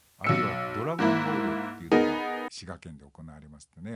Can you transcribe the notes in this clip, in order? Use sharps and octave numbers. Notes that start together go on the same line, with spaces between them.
B1 E6 C#7
G#2 A#3 E4
B3 D#4 G#4 A#4